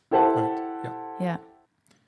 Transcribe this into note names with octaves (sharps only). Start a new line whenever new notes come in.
E4 G4 A4 C5 F#5 A5